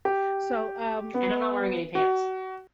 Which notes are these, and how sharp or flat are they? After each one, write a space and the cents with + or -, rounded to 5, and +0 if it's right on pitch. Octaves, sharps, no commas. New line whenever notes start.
G4 -5
B3 +5
F#4 +25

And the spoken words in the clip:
So um, and I'm not wearing any pants.